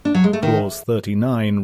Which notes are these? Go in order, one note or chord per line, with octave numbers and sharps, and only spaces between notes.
D4
F#3
G#3
A3
D#3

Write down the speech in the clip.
Clause 39